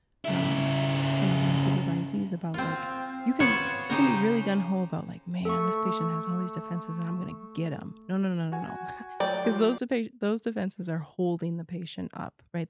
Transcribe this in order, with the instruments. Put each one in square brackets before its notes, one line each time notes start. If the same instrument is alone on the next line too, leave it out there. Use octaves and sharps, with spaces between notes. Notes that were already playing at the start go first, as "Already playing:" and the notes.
[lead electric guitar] C#3 E4
[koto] C4 F4
B3 F4 C5 C#5 F#5
C#3 D#4 G4 C5 A#5
[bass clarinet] A3 [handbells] A4 C#6
[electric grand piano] F#4 F#5 G#5
[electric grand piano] F#3 A3 C#5 [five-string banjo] D5 G5
[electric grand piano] F4 G4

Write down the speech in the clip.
um, some of my supervisees about like you can you can be really gun-ho about like man this patient has all these defenses and i'm to get them no no no no no. Because those de- those defenses are holding the patient up right?